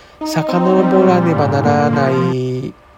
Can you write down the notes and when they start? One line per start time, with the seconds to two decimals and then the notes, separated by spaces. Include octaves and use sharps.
0.21 D#4
0.49 C4
0.78 G3
1.06 A#2
1.36 G#2
1.65 A#3
1.93 F3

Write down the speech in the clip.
遡らねばならない